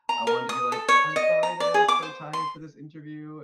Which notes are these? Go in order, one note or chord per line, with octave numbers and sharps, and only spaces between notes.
A#5
A#4
D#6
A4
C#5
D#5
A#5
D5
G#4
D6
C5
C6